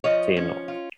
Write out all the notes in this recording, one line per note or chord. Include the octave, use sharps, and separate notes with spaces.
F3 C#5 D#5
C#4
F4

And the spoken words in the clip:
Sí, no.